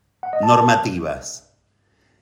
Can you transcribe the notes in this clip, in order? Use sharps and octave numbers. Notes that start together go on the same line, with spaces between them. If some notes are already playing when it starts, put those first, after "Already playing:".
F#5
D#5
A5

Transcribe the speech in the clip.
normativas.